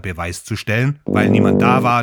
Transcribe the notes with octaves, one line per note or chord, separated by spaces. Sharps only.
G1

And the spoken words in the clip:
Beweis zu stellen, weil niemand da war,